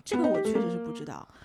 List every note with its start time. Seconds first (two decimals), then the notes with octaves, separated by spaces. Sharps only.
0.13 B3
0.24 D#4
0.34 G4
0.45 A3
0.55 A#3